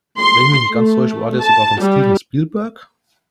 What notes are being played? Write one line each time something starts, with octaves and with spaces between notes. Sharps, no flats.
C6
A3
A5
G3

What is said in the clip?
Wenn ich mich nicht ganz täusche, war der sogar von Steven Spielberg.